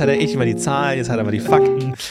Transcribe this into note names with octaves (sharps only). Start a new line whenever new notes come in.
A#2 G#4
F3
F3
A#2
C3 G4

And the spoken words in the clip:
hat er echt mal die Zahlen, jetzt hat er mal die Fakten,